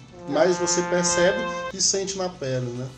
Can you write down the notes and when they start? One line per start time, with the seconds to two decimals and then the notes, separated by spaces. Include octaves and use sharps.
0.13 F3
1.07 C5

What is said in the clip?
mais você percebe e sente na pele, né?